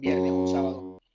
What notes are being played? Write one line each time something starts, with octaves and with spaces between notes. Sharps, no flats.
F#2